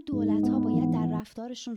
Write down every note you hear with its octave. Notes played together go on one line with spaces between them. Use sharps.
G#2
B3
E3